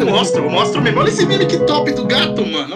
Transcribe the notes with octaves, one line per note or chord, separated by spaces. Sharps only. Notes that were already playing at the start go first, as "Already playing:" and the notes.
Already playing: C#2 F#3
B4
C#2 B2 F#3 A4
G#4
D2 C#3 E3 G#3 A4
D2 C#3 E3 G#3 A4
B4
A4
B4
C#2 B2 G#3 B4
C#2 B2 G#3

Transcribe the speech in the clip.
mostro, eu mostro mesmo. Olha esse meme que top do gato, mano.